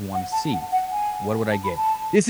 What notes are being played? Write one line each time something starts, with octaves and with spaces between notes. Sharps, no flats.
F#5
A5
F#5
F#5
G#5
A5
B5
A5